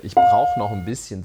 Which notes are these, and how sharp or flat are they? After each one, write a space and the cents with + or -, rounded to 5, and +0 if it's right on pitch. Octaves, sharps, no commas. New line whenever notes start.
F5 +30